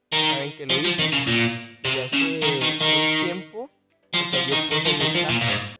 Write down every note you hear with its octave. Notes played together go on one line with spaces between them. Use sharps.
D#3
F3
F3
D#3
C#3
A#2
C3
C#3
D#3
D#3
D#3
F3
F3
D#3
D#3
F3
D#3
F3
A#2
A#2
G#2